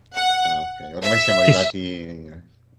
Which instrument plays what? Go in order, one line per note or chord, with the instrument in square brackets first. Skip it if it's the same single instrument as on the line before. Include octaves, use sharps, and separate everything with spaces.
[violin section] F#5
E5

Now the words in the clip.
Ah, ok. Ormai siamo Che s- arrivati